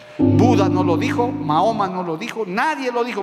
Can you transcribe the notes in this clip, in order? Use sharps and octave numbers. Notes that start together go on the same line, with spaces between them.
G#1 C#4 D4 F4